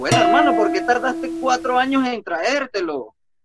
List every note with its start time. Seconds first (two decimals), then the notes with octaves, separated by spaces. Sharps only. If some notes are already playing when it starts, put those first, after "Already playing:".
0.12 E4 F5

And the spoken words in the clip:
Bueno, hermano, ¿por qué tardaste cuatro años en traértelo?